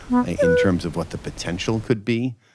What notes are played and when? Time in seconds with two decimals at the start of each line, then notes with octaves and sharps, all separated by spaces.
0.10 B3
0.39 D5
0.43 B4